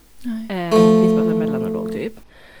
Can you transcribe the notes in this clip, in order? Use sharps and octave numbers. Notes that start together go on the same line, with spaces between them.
F3 A3